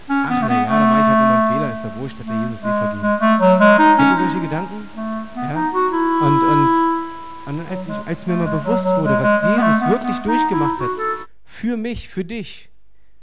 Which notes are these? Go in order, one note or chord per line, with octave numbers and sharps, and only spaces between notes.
C#4
B3
A3
B3
A3
A3
G#3
G#3
A3
F#3
G#3
D#4
C#4
D#4
A3
B3
D#4
F#4
E4
F#3
G#3
A3
G#3
F#3
F#3
G#3
G#3
G#3
B3
A3
B3
B3
D#4
E4
F#4
A4